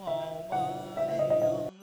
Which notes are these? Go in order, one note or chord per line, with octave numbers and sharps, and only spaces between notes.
E5
F#5
E5
E5
D#5
D#5
D#5